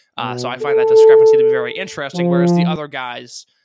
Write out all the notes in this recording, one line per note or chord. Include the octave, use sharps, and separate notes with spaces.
B2
A4
F3